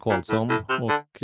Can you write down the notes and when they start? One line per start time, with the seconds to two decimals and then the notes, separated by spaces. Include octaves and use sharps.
0.10 A#2
0.29 A2
0.49 A2
0.69 C3
0.89 D3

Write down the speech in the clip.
Karlsson och